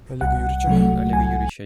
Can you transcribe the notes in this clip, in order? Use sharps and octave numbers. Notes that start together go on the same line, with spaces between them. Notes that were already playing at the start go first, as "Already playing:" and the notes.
C2 F#5
C3 F#3 A3
C2 G#5